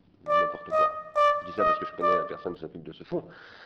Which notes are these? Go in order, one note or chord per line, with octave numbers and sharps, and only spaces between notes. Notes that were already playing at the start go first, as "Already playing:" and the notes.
D5
D#5
D5
D#5
D5